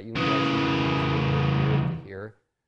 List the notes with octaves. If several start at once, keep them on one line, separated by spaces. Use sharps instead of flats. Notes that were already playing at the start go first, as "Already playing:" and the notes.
C#3 E3